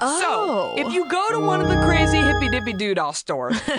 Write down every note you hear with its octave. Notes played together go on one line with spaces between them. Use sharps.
F5
D#3 G#4 D6
B1 F#2 G#6